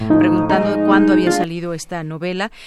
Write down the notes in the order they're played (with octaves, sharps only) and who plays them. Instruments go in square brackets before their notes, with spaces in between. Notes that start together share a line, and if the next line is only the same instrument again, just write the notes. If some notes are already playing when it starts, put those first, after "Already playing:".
Already playing: [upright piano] A2
[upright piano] F3 [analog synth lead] D#4
[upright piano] G#3 [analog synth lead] D#4
[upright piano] G#3
[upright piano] D4 [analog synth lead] F4